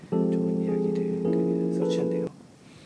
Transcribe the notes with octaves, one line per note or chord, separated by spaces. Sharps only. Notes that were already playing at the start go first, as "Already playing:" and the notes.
F3 G#3 C4 G4 A4
G#4
F3 A#3 C#4 E4 G#4 A#4
A4 B4